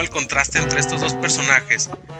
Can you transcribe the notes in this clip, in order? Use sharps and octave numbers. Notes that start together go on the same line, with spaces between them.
C3 B3